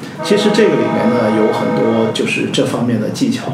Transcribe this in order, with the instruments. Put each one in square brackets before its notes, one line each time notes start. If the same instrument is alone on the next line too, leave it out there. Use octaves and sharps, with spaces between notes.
[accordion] E3 D#4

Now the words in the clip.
其实这个里面呢，有很多就是这方面的技巧。